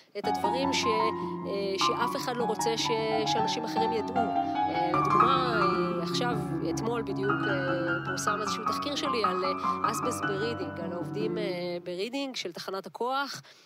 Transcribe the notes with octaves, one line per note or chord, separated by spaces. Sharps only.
F#2 F#5 G#5
F3 G#5 A#5
F#2 A5 B5
F#2 C6
B5
F3 A#5 C6
F3
F#2
F3
D3 C6 D6
F#3 B5 C#6
D3
F#3 F#5 G#5
D#2 G#5 A#5
D3
A5 B5
D#2
F5 G5
D3
G#5
F#3 G5 A5
D#3
F#3 G5 A5
F#2
F#2 F5 G5
D#3 F5 G5
D#3 F#5 G#5
D#3 F#5 G#5
D2 D6
C#6
C6 D6
F3
C#6 D#6
D2
E6
F3 F6
D6 E6
F3
F3
C#3
D2
E3
C#2
C#2
C#2
F#6
E3 D#6 F6
F#6
C#2 F6 G6
E3 E6 F#6
C#2 F6 G6
F#2 E6 F#6
F#3 D#6 F6
F#3 D6 E6
F#2 C#6 D#6
D#3
F#3 C6 D6
F#3 C#6 D#6
F#2 D6 E6
F#3 C6 D6
D3 C#6 D#6
G2 D6 E6
D3 E6 F#6
G2
G2
F#3
D3
F3